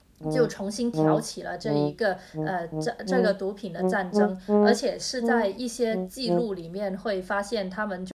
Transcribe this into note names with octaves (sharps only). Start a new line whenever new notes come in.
D#3
D#3
D3
D#3
D#3
F#3
F#3
G#3
G#3
A#3
F#3
F3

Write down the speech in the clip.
就重新挑起了这一个呃这这个毒品的战争，而且是在一些记录里面会发现他们。